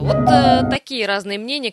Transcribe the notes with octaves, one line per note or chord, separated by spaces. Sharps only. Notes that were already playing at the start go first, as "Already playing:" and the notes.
Already playing: C#2
D#5
B2
F#5
B2 F5